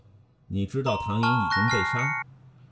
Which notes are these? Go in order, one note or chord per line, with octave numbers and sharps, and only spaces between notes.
A#5 C6
G#5 A5 C#6 F6
C#6 F#6 A#6
G#5 F6 C7
C#7